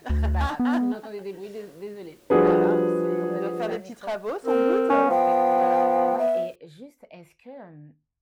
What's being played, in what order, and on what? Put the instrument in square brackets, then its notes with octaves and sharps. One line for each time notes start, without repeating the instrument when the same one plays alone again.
[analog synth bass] D2
B3
[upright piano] F3 G3 D4 F#4 G#4 B4
[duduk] C4 [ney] A#4
[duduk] B3 [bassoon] C#4
[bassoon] F3 [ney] G5
[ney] E5